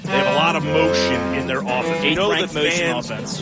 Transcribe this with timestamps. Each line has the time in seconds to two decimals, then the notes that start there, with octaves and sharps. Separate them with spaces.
0.08 G3
0.63 F2
1.68 F#2
1.81 E3